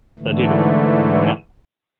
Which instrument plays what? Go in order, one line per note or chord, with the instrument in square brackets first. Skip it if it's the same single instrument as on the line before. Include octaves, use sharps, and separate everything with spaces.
[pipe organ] G#2 D3 E3 A3